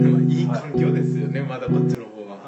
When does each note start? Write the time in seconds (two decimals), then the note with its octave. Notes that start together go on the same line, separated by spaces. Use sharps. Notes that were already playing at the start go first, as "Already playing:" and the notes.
Already playing: C#3 E3 B3 F#4
0.74 C#3 E3 B3 F#4
1.68 C#3 E3 B3 F#4